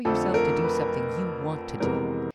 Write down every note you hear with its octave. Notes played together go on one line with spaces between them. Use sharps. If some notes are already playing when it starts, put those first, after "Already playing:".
F2 D3 F3 A3 A4
A#4
B4
F2 C3 E3 G#3 B3 A#4